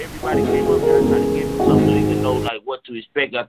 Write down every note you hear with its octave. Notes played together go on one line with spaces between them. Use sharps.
F#4
E2 C#3 G#3 B3 G#4
F#4
G#4
A#4
G#4
E2 C#3 G#3 B3 A#4
F#4
G#2 D#3 G#3 G#4